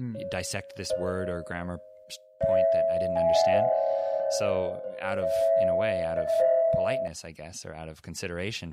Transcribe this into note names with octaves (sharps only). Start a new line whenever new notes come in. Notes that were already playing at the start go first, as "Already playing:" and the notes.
C#5
C5 D#5
C#5 E5
E5 G#5
D#5 F#5
C5 D#5
C#5
C#5
D#5
C#5
D#5
C#5
D#5
C#5
D#5
C#5
C5
C5
C#5
C#5 E5
C#5 E5
D#5
E5
C5 D#5